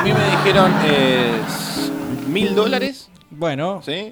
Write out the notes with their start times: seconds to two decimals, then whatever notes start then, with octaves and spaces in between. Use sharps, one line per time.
0.04 D3 G3 G#3 F#4
0.54 E3 F3 G#3 C#4
0.96 C4
1.76 C#4 D#4 G#4
2.41 G3 G#3 G4 A#4